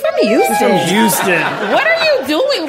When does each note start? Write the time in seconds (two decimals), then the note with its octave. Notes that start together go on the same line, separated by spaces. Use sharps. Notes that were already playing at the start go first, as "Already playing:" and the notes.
0.01 C#5
0.13 D#5
0.26 E5
0.38 G5
0.50 G#5
0.96 A#5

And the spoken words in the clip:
from Houston." She's from Houston. What are you doing